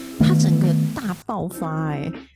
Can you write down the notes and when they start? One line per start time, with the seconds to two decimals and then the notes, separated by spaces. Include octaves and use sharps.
0.20 D#3 A3 B3